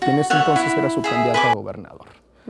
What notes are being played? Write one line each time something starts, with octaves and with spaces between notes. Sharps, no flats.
F#4
C#5 E5 F#5
E4
G#4 E5 D#6
B4 G#5 D6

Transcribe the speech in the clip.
quien ese entonces era su candidata a gobernador.